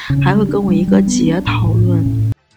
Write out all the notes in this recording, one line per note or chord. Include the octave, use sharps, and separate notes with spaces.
C#3
G3
D4
G3
G3
B3
D4
A2
A2
C#4
A2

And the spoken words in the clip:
还会跟我一个姐讨论，